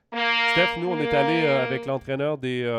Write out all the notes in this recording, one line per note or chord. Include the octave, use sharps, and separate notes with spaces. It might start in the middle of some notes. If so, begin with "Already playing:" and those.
A#3
A#3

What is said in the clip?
Steph, nous, on est allé avec l'entraîneur des,